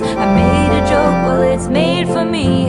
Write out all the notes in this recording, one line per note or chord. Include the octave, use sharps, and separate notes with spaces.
G3 G4 D6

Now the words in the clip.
I made a joke, well, it's made for me.